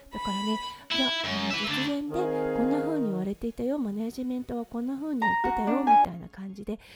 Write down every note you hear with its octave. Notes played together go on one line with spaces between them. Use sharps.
B5
E4
F#2
B4 E5
D2 D4
D#3 C4 G#4 F5
A#5
F#4
D4
G#5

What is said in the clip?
だからねいやあの術前でこんな風に言われていたよ。マネジメントはこんな風に言ってたよ。みたいな感じで。